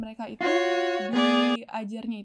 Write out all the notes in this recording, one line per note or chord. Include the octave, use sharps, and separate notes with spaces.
F4 F#4 C#5
B3 G#4 D5